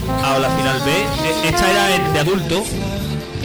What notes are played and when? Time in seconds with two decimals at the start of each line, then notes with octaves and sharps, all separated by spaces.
0.08 C4
0.44 C4
0.79 C#4
1.17 D#4
1.53 F4
1.88 G4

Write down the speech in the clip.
A o la final B. Eh, Esta era de adulto.